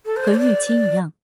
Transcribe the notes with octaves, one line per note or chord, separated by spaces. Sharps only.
A4
C5
D5
C5
D5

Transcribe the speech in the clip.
和预期一样。